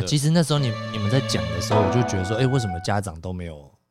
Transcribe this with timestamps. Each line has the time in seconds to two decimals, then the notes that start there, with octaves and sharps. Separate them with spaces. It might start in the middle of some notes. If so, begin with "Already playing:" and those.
0.56 A2 A3 C#5 D5
1.71 F#2 E3 B3 F#5 A#5